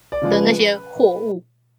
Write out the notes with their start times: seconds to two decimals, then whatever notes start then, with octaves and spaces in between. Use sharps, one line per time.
0.12 D5
0.22 C#3 F3 G#3
0.32 B4